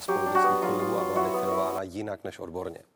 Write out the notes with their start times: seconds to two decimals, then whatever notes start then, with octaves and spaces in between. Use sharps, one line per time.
0.08 F#3 G4
0.26 D4
0.35 F#4
0.44 B3
0.62 F#3 F4
0.79 F4
0.98 F#3
1.15 E4 F#4
1.34 B3
1.51 E4